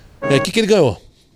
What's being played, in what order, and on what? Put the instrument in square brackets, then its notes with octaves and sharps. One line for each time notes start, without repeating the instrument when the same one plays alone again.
[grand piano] C3 D#3 G#3 C#4 [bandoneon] C#5